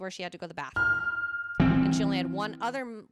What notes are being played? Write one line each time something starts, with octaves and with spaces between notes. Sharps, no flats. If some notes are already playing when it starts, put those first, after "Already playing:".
F6
E3 C4